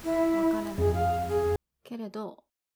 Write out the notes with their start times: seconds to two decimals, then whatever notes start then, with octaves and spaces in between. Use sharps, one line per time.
0.04 E4
0.78 F2 G#4
0.94 F5
1.29 G#4